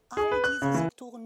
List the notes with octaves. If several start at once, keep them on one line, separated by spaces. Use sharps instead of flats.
G#4
B4
F#6
C#3
E3